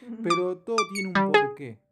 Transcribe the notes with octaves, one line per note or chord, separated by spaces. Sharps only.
D6
D6
C#7
G3
G#4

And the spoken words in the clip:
pero todo tiene un porqué.